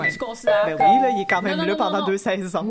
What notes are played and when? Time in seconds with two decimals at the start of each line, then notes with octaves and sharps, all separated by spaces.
0.04 B6
0.47 D#5
0.80 G5
1.29 B6